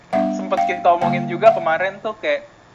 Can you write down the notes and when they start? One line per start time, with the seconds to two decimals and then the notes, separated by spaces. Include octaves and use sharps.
0.13 G3 B3 D4 E5 F#5
0.57 F5 G5
1.02 D3 G3 A#3 F5 G5
1.46 E5 F#5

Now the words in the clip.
sempat kita omongin juga kemarin tuh kayak